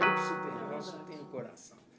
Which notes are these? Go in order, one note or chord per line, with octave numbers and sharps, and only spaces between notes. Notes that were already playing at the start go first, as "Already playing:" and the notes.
D#3 F#3 B4